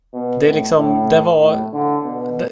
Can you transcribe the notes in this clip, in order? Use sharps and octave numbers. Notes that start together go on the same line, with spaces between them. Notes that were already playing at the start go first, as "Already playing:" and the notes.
B2
A2
A2
A2
D3
B2